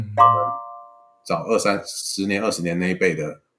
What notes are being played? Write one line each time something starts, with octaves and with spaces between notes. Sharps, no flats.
D5 F5 A#5 C6 D6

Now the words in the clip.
我们早二三十年、二十年那一辈的